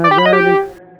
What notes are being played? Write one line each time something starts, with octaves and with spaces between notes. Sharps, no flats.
D5
G4
B5
D#5
G4